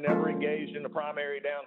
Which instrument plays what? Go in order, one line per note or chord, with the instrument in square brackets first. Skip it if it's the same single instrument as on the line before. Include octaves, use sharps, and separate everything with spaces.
[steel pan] F3 G#3 A#3 C#4 F4 A4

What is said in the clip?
never engaged in the primary down